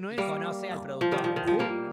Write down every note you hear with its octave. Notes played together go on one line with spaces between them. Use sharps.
G3 A#3
F3
D#3 G3
F3
D#3
F3
G3 A#3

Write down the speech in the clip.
no Y es conoce al productor, imagínate, ¿no?